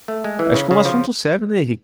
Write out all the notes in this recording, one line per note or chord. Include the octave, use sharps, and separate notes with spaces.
A3
G#3
E3
C#3
C#3
F3